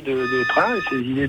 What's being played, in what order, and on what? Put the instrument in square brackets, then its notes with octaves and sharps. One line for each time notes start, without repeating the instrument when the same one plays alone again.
[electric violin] D#6 A6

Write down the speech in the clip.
de, train et ces idées